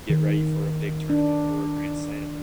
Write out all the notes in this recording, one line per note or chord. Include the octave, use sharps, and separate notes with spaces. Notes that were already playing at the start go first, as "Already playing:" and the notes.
D#3
D4